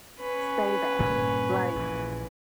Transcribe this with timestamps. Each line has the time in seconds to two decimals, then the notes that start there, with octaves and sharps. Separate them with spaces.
0.20 C#4 B4
0.99 G2 A#2 A#3
1.76 A#1 E3